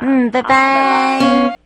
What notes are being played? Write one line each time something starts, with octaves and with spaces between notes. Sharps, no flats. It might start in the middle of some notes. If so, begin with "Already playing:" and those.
F#4
B3 C#4 F5